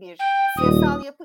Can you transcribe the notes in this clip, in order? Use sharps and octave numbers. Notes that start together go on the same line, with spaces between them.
G5
D#1 D#6